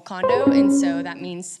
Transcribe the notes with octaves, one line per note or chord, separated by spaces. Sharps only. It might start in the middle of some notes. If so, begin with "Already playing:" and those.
C5
B4
G#4
C#5
C#4